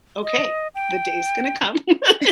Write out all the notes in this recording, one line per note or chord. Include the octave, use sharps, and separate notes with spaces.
D#5
G5